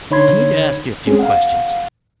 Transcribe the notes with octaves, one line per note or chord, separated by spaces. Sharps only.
D3 D#4 C#5 B5 C6 G#6
G#3 C4 C#4 G#4
F5 F#5